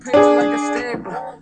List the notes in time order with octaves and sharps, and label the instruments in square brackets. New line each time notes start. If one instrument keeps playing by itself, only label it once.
[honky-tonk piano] D4 G#4